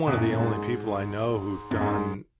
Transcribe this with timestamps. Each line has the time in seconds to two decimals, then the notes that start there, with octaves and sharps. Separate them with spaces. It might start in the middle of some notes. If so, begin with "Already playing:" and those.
0.07 B2
0.12 F#2 A#2
0.29 A#2
0.40 G#2
1.71 F#2
1.81 G#2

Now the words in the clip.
one of the only people I know who've done,